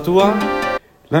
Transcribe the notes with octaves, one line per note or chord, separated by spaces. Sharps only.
G#3 A#3 F4 G4
C4 D4
C4 D4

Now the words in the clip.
tua? La